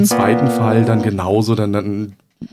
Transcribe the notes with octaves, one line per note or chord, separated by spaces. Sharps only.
A#2 A#3 B3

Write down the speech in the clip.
Im zweiten Fall dann genauso, dann, dann,